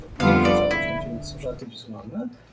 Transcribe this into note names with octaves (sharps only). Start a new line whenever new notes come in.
F2 D3 G3 B3 F4 F5
D5
E4